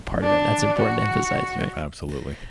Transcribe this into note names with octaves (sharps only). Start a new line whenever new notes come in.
D4
F#4